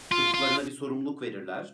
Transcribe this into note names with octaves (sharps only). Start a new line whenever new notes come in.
F4
F4